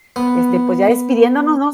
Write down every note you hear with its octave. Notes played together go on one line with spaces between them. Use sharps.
B3